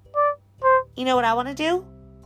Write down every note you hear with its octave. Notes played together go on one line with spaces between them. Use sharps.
D5
C5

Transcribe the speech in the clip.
You know what I want to do?